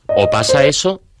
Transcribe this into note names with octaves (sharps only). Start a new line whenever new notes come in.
D#5
C5